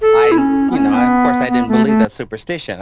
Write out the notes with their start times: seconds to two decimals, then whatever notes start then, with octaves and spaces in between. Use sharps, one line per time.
0.01 A4
0.32 E4
0.38 C#4
0.70 B3
0.76 C#4
0.94 B3
1.49 B3
1.68 A3
1.87 A3